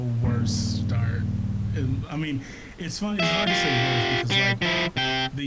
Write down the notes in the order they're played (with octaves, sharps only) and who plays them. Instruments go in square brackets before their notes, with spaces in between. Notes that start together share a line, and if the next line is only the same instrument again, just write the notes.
[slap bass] D#1 G2 A3 A#3
[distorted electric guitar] G#4 E5
F4 G4
G3
F3 E4
C3 G5